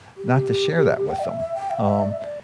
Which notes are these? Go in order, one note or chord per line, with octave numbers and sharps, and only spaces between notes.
G4
G5
D5
E5
E5
G5
E5
G5
E5
D5
E5
D5